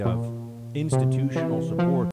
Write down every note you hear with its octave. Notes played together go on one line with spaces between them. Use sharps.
A#2
C3
E3
F3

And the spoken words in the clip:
of institutional support